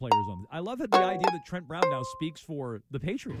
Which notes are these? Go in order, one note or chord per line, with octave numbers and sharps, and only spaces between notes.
A#5
B3 F#4 C#5
G#5 A5
C5